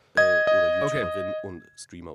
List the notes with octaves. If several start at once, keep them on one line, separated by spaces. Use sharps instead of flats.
D#5 G#6
D#5